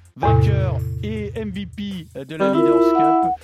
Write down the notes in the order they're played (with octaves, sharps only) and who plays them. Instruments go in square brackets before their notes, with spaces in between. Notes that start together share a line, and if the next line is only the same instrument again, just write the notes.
[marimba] E2 A2 C3
[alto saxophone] G3 [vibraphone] C4
[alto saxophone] E4 [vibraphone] F4 A#4
[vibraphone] F#5